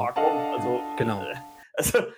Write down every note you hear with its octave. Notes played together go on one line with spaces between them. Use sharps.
D4 A4 D#5 F5 F#5 A5